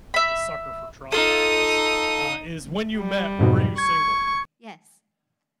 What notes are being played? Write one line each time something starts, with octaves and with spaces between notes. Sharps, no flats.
E5 B5
D#4 F4 A4 D#6
G3
F2 G#2 B2
C#6 G#6